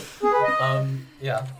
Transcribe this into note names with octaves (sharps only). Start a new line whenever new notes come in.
G#4
B4
D#5